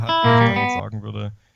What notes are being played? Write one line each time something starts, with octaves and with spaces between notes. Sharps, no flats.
E4
A#2 A#3
G3
B3